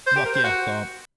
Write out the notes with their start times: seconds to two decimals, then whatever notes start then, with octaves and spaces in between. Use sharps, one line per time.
0.07 C5
0.16 G4
0.25 A#4
0.35 C5
0.44 F#4